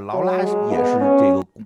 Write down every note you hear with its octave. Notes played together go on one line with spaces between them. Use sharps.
F#3
G#3
B3
C#4